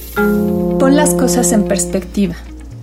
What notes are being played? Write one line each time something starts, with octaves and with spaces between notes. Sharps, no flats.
F3 G#3 G#4 F6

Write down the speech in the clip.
Pon las cosas en perspectiva.